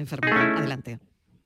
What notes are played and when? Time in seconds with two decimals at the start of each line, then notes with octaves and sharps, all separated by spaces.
0.23 D#4
0.27 G#4
0.32 A3
0.36 C#4
0.41 E4